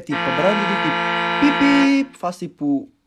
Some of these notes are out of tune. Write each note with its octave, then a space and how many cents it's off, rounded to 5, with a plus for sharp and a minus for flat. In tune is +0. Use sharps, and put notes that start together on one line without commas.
F3 -30 A3 +40 B5 -40